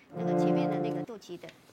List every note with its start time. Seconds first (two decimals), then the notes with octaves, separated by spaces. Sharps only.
0.12 D3 F3